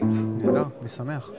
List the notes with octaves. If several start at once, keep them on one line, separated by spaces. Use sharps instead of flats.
A2
G3 B3 F#4 C5